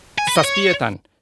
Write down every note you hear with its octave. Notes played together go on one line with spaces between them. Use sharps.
G#5
B4
D#5
C#5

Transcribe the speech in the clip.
zazpietan,